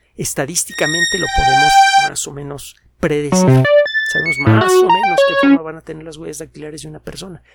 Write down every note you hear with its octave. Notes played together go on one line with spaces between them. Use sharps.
A#6
G5
F#3
C3
D5
A6
C#7
A2
F#4
A#5
G5
C#5
C#4